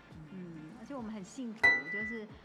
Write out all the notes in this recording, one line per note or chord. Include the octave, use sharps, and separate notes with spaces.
B6